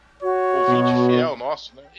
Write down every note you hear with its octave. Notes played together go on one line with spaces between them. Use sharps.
F#4 C#5
B2